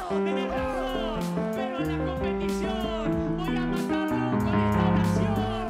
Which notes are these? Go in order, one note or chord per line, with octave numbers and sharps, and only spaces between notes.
G3
C4
C4
C4
A3
F3
A3
C4
D#3
C4
G3
G3
A3
A3
E3
E3
B3
G3
D#4
B2
G#2
G#2
F3
G#2
A3
A3